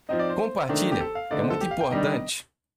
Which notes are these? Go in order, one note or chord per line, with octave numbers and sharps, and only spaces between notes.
F3 C4 D#4 D#5
D5
C5
D#3 A3 D4
G4
A4
F5
D3 A3 D#4 D5
C5
A4
G4
F5
G5
D#3 G3 D4 D#5